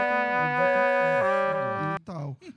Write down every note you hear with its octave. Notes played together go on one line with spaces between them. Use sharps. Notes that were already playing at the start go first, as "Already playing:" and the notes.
Already playing: B3 D5
C#5
G3
G3